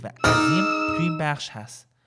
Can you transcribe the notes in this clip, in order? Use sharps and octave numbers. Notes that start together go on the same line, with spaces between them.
D#4 G#4 D5 G5 E6 F6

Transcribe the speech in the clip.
و عظیم تو این بخش هست.